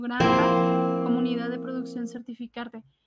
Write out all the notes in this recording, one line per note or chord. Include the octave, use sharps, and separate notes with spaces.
F3 A#3 C4 E4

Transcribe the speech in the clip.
granja o como unidad de producción certificarte.